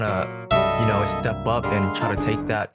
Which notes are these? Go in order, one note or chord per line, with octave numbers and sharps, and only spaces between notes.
A#2 F#3
C2 G2 F#3 G3 F#4 A4 D#5 E5
A#3
D3 G3 G#3 A#3 C6 F6
D#4 F4 A4 A5
F#1 E2 D4 G#4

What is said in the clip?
to, you know, step up and try to take that